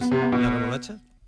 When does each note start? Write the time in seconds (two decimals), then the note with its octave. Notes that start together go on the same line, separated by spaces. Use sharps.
0.01 B3
0.12 C3
0.22 B3
0.32 B2